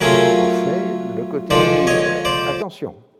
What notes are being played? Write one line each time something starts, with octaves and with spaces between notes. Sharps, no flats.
F#3 A3 C#4 F4 G#4 A#4
D3 F3 G#3 C5 D5
C#5 D#5
C5 D5